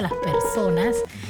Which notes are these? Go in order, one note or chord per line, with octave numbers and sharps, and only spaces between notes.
B4
C#5
A#4
A#4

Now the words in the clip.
las personas